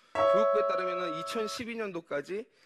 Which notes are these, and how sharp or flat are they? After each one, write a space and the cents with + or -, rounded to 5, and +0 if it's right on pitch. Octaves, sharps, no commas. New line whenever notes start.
C#5 +0 E5 -5